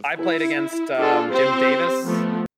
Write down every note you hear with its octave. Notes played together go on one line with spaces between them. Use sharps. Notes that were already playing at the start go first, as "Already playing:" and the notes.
E4
D4 F4 G#4 A4
C4 G4 C5
F3 A3 B3